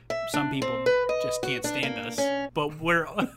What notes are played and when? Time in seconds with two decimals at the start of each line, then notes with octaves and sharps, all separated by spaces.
0.10 E5
0.34 D4
0.62 C4
0.86 B4
1.09 D#5
1.43 F#4
1.64 D4
1.83 A#3
2.18 C#4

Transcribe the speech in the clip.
some people just can't stand us. But we're